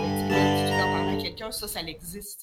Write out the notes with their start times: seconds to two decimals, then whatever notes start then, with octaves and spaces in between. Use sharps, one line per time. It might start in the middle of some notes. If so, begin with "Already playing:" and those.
Already playing: G2 D3 G3 G#5
0.30 G2 D3 G3 A5
0.71 A#5